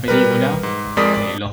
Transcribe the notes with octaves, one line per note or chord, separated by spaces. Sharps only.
G3 A#4 B4
G#2
F2 G#3 A#4 D5 D#6 B6
D5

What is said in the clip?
película eh, los